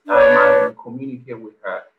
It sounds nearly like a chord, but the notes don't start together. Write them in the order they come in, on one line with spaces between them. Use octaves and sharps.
D4 B4 C#5